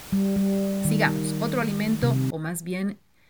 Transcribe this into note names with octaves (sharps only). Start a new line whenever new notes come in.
G3
G3
D#3
C3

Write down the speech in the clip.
Sigamos, otro alimento o más bien